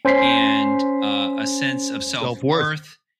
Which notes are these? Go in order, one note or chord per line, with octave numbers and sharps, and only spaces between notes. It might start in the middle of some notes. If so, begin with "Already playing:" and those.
C#4 C5 G#5 B6 C7